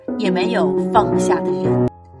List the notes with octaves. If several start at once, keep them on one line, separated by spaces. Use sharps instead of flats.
B3
F#3
F#3
F#3
F#3
B1
F#3
F#3
F#3
B2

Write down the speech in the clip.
也没有放不下的人。